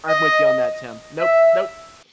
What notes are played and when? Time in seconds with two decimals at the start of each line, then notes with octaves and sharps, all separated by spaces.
0.09 D#5
1.19 E5